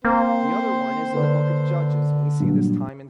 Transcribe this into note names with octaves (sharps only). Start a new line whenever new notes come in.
A#3 C4 C5
D3 B4 D5
G2 A#2 F#3